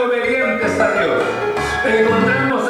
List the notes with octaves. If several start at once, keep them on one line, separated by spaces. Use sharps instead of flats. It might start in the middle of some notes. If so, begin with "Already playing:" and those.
C7
D#5
F#2
E5
F6
A#1
G#4
D2
G#6
A4
G2
C3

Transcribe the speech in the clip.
obedientes a Dios. Encontramos